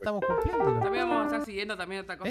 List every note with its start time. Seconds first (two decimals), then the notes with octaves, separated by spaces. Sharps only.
0.22 C5
0.30 A#4
0.38 A4
0.53 A#4
0.60 G4
0.67 A4
0.81 G4
0.96 F4
1.11 D4
1.25 D4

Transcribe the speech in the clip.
estamos cumpliéndolo. También vamos a estar siguiendo también otra cosa.